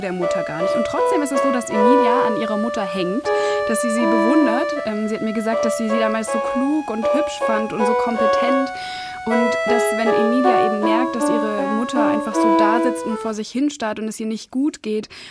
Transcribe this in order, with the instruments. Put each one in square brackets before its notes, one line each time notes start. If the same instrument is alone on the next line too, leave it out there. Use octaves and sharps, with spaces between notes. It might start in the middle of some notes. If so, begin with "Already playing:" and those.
Already playing: [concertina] F#5
[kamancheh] D5 [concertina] E5
[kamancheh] D5
B4
C#5
[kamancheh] B4 [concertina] D5
[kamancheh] G#4 [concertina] D5
[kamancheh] E4
[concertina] E5
[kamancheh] D5
C#5
[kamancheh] C#5 [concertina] G#5
[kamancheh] D5
C#5
[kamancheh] B4 [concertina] F#5
[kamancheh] C#5
[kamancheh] B4 [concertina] E5
[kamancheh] G#4
[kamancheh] G#4 [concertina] D5
[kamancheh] F#4
[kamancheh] E4 [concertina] C#5
[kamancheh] D4
C#4
D4
[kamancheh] E4 [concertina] B4
[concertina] A4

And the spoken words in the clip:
der Mutter gar nicht. Und trotzdem ist es so, dass Emilia an ihrer Mutter hängt, dass sie sie bewundert. Ähm, sie hat mir gesagt, dass sie sie damals so klug und hübsch fand und so kompetent. Und dass, wenn Emilia eben merkt, dass ihre Mutter einfach so da sitzt und vor sich hinstarrt und es ihr nicht gut geht,